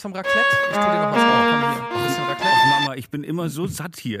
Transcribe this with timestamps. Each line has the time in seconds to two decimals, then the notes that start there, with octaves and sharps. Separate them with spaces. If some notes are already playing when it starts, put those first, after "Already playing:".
0.25 C#5
0.73 G#3
1.14 A#3
1.92 F4
2.42 A5